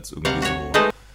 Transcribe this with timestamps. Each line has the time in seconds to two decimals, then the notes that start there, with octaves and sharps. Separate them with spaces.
0.25 C3 G3 F5 F#5
0.42 F#4 C#5
0.74 G#3 A3 D#4 B4 C5